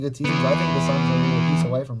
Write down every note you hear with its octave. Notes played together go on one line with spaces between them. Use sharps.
E3 B3